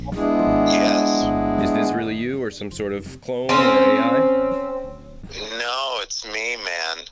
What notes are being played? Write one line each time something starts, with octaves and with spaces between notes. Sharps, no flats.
G#3 B3 D4 E4 G#4
C4 C#4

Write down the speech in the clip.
Yes. is this really you or some sort of clone or AI? No, it's me, man.